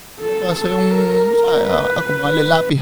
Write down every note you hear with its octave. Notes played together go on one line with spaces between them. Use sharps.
A4
A4
A#4
B4